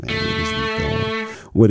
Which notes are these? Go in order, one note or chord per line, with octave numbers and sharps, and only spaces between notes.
A3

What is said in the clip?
man. What is we doing? What